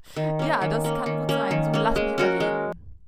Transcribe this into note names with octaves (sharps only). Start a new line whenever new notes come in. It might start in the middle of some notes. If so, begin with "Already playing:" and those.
D#3
A#3 C#4
D#3
A#3 C#4
D#3
A#3 C#4
D#3
A#3 C#4
G#3
C#4 F#4 A#4
G#3